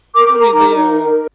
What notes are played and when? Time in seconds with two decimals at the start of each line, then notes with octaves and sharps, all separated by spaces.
0.15 A#4 D6
0.33 A#4
0.42 A#5
0.51 D#4
0.68 D#4
0.85 A#4
1.03 A#4